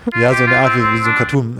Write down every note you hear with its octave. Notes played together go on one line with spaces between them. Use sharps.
F4
G4
F4
C4
C4
D4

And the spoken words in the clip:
Ja, so eine Art wie, wie so ein Cartoon.